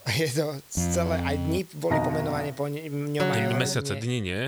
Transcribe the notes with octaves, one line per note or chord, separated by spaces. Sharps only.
F2
F1 D#2 B2 D#5 A#5 A#6
F#3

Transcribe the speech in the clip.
je to celé, aj dni boli pomenované po ne- ňom a jeho mesiace, dni nie.